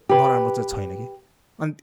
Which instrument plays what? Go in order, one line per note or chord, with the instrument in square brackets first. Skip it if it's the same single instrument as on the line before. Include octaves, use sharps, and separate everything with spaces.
[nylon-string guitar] G4 B4